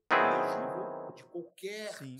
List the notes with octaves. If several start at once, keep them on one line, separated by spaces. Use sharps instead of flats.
D#3 F#3 B3 C4 E4 G#4